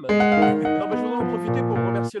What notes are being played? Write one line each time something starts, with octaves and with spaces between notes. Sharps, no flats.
G#3
F#5
F5
D#3
F#5
D#4 F#5
B3
F3
A#2
A#2